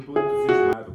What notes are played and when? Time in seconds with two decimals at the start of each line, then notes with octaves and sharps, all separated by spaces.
0.16 G#4
0.49 F#4